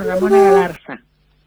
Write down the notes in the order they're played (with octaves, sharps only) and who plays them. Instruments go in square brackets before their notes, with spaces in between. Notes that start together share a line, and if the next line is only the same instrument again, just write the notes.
[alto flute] A4
C#5
F#4
G4